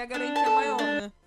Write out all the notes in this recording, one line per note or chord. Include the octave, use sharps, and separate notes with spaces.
D4
A5
A4
D4